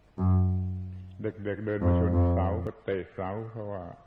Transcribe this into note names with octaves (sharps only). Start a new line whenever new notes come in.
F#2
F2
F2